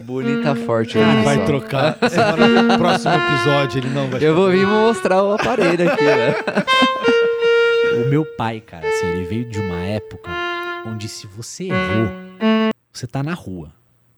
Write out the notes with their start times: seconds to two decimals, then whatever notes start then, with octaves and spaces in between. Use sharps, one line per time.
0.22 A#3
0.94 A3
2.37 A#3
3.10 F4
4.53 F#4
5.96 A4
6.68 C5
7.03 A#4
7.40 A#4
8.83 A4
9.54 A4
10.26 F4
11.70 F#3
12.41 A3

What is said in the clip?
O bullying tá forte Cara, hoje, Vai pessoal. trocar. Semana, próximo episódio ele não vai Eu vou vir mostrar o aparelho aqui, velho. O meu pai, cara, assim, ele veio de uma época onde se você errou, você tá na rua.